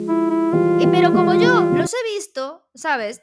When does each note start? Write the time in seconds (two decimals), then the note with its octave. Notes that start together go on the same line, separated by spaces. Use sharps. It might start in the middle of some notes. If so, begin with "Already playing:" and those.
Already playing: F3 G#3
0.08 E4
0.30 E4
0.52 E3 G3 F4
0.83 E3 G3
1.13 F3 G#3
1.42 E3 G3
1.71 C#3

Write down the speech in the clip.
Y pero como yo los he visto, ¿sabes?